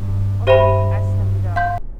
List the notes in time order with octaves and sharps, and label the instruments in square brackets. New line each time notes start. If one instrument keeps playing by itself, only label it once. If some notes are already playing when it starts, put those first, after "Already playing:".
Already playing: [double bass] G2
[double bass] G2 [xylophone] G4 C5 E5 G5 B5
[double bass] G2
[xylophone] F5 C6 G6